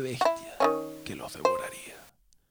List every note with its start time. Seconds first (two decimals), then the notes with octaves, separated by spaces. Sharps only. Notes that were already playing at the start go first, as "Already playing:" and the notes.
0.21 E4 F#4
0.60 D#3 E3 C#4
1.45 C5